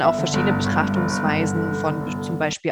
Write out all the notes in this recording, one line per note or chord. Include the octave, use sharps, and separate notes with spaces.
G1 E5
D3
G1
G2
G1
G2
G1
G1
G2
D3
D3
D3
G1
G1
D3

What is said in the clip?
auch verschiedene Betrachtungsweisen von zum Beispiel